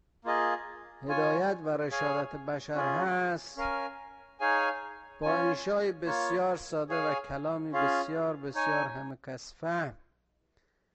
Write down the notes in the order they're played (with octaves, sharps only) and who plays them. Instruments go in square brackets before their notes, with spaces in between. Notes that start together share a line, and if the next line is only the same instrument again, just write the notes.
[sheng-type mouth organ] A#3 F4 G#4 D#5
F4 C#5 G#5
G#4 C#5 F5 G#5
C#4 F4 G#4
C#4 A#4 F5 G#5
D#4 G#4 C#5 F5 G#5
C#4 F4 C#5 G#5
A#3 F4 C#5
G#4 C#5 F5 G#5
C#4 F4 G#4 F5
D#4 C#5 G#5